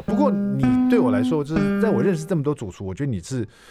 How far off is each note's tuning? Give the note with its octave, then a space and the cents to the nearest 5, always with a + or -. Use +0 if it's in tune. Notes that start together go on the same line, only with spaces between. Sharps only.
G3 +45
B3 +40
G3 +30